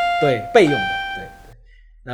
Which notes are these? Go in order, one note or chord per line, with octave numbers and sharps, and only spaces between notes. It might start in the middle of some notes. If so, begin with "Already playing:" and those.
Already playing: F5
G5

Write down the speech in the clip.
对，备用的，对对。